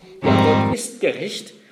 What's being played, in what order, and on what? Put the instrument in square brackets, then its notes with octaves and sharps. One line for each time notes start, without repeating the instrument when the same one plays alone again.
[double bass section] F2 [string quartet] G#2 D#3 G3 C4 D#4